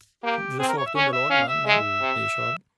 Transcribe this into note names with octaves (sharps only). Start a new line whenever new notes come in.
A#3 G4
C4 G#4
A#4
C#5
E5
C#4 C#5
E5
C#4 F5
E5
G#3 E5
C3